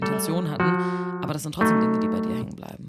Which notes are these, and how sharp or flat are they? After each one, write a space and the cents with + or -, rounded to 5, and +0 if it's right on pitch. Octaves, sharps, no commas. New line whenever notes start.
G3 -30 A4 +5
F3 +30 F#4 +0
F#3 +25 A3 +15 D#4 +0